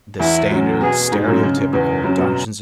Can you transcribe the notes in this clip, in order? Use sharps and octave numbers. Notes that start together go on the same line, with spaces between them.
E2 E3 E4
F#2 F#3
B2 B3 G#4
G#2 G#3
F#2 F#3
C#3
C#3
E2 E3
F#2 F#3
B2 B3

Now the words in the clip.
the standard stereotypical Dungeons